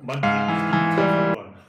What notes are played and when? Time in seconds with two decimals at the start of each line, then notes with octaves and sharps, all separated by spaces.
0.23 G#2 F5
0.48 E3
0.73 E3
0.98 G3